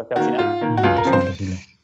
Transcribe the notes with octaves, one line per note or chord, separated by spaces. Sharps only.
D#3 A#3 F#4
G#2 F4
D#3 A#3
F#4
C#2 F4
A#4
C#3 F3 C4
C5